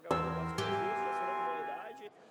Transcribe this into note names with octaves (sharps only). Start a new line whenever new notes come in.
E2 C4 A#4 C5 E6
B2 E3 G4 G#5